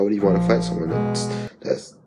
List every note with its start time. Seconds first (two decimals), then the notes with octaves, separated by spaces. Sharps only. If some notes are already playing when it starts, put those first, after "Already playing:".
0.19 A#1 F3
0.86 B2 G#3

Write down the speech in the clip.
would he want to fight someone that's, that's,